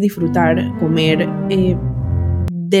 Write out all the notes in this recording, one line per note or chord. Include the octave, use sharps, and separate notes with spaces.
G1 B3
A3 A#3
D#3 G3
B1 C3
F2 A2